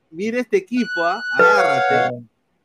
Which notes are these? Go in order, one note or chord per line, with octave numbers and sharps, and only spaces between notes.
F#6
A4 B4 E5
C#5 F5 F#5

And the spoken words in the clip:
Mira este equipo, ¿ah? agárrate. Ah.